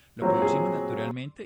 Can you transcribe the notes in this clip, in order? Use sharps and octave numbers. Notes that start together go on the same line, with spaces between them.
A#2 F#3 C4
G#4